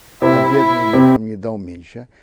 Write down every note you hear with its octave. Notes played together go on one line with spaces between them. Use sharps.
C3 C4 E4
E4
C3 C4